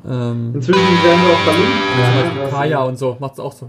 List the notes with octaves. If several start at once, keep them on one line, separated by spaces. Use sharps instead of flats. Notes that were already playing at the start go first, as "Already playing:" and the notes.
G4 B4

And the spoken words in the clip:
Ähm, Inzwischen werden wir auch verlinkt. auch mehr, zum ne? Beispiel Das- Kaya und so, macht es auch so.